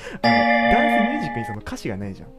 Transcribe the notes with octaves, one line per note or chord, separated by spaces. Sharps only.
A#3 D5 F5 G#5 A6 B6